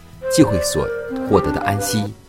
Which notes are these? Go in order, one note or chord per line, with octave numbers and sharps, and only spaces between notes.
C5
D5
A#4
C4
G4
D4
F5
B4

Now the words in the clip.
就会所获得的安息